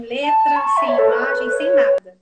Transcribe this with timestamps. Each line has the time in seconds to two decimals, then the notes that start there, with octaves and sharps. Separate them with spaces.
0.23 A5
0.56 C#6
0.66 C#6
0.77 E5
0.88 C#5
0.99 A4
1.10 B4
1.52 C#5